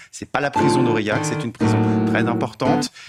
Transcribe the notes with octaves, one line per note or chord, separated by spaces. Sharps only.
D3 F3 A3 D#4 A5
D3 D#3
A2 F#3 A3 A#3 D#4
D3 B3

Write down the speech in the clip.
C'est pas la prison d'Aurillac, c'est une prison très importante.